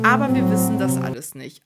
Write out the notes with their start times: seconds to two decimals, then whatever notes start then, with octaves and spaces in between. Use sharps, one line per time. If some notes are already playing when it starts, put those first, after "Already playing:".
Already playing: B2 A3
0.25 A2 F#3 C4
0.82 C3